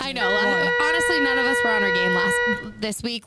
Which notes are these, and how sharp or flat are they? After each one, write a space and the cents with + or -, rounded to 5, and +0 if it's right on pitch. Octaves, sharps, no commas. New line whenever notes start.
B4 -35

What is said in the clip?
I know. La- honestly, none of us were on our game last this week.